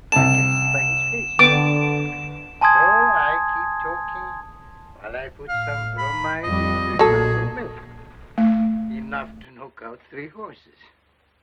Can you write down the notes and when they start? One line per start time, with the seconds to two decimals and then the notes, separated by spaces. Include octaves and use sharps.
0.12 C2 A5 E7
1.39 D3 B3 D6
2.61 G#5 A5 C6 D#6 G#6
5.49 A2 F5
5.98 B5
6.44 F2 G3 D#5
6.99 B1 A#2 F#3 G#4 A4
8.38 A3